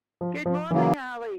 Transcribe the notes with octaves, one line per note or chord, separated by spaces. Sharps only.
F3
F3
C#3 E3 F#3 A#3